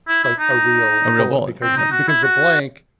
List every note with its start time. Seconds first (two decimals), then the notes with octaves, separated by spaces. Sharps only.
0.08 E4
0.23 E4
0.39 D#4
1.62 C4
1.77 D#4
1.92 F#4
2.08 E4
2.23 F#4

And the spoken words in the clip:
like a real A real bullet, because yeah. because the blank